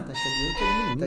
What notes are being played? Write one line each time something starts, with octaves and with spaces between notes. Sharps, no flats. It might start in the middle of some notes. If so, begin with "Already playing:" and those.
A#5
D4 B4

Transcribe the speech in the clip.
Está estabilizando para diminuir. Está